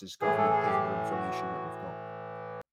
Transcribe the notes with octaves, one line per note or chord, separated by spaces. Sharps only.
A2 E3 G#4
A4
G#4
G4
F#4